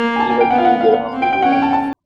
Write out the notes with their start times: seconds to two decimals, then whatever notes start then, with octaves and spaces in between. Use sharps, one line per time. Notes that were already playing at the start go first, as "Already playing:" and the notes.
Already playing: A#3
0.16 G#5
0.20 A5
0.30 G#5
0.41 G5
0.51 B3 F#5
0.58 F5
0.65 F#5
0.81 F5
1.12 C4
1.22 G5
1.33 G5
1.42 C#4 F#5
1.52 G5
1.62 A5
1.73 A5